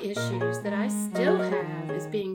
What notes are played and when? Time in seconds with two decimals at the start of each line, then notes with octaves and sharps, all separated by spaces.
0.15 A#2 A#4 D#5
0.33 A#4
0.41 G#4 C#5
0.65 G#3 A#4
1.14 F#3 A#4 D#5
1.27 G#4 C#5
1.39 A#4 D#5
1.51 G#4 C#5
1.63 D#3
1.89 G#4 C#5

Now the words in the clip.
issues that I still have is being